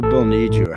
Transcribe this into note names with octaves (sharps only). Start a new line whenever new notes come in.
A1 A4
A2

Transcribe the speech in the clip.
Bill needs your